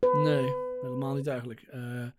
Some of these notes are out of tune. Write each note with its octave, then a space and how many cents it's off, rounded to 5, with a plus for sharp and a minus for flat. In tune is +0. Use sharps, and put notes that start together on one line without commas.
B4 +25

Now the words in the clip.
Nee, helemaal niet eigenlijk.